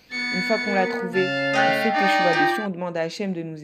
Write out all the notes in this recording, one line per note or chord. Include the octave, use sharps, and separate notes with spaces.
B3 A6 C#7
A#3
C#3 F5 A5
A3 D#5 G5 F#6
D4 D#4 D5
F4 G4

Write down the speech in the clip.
Une fois qu'on l'a trouvé, on fait teshuva dessus, on demande à Hachem de nous